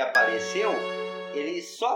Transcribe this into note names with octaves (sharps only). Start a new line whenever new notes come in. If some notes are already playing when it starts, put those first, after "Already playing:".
F#3 A4 C#5 G#6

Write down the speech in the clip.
apareceu, ele só